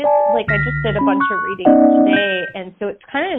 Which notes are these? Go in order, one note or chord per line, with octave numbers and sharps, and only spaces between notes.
D5 G#5 A5
C2 D3 F6 A#6 B6
C#4 B5
C#6 F#6
B3 C#4 D#4 D5 D#5 F#5
G6 A#6